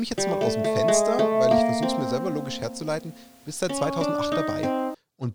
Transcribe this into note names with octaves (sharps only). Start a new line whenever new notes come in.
G3
A3
A3
G#3
A3
A#3
C4
C#4
D4
D#4
C4